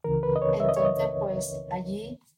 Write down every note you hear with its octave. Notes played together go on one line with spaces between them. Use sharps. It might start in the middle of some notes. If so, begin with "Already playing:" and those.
C#2 C#3 E3 A#4
B4
D#5
C#5
E5
D#5
C#5
D#5